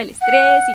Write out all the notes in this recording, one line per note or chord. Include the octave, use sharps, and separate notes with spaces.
F#5